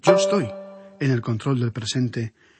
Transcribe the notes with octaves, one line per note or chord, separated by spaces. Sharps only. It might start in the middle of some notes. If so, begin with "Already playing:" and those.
G3 D5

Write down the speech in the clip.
yo estoy en el control del presente